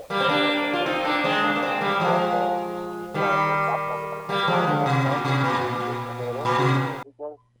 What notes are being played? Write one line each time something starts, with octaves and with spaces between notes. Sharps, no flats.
G3 A#3
C4
A#3 D4
F4
C4 D#4
A#3 D4
G#3 C4
A#3 D4
A#3
G#3 C4
G3 A#3
F3 G#3
D#3 G3
G3 A#3
F3 G#3
D3
C3
A#2
C3
A#2
A#2
C3